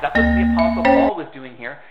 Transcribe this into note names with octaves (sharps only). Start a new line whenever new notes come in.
D2 A#3 A#6
E5
C#4 C5 C#5 G5